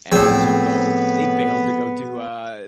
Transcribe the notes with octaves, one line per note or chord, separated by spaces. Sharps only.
A2 F3 B3 C4 G#4